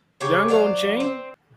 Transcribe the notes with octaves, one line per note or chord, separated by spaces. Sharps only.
C#3 G4 C#5 G5
F#3 C5 D5 F5
C4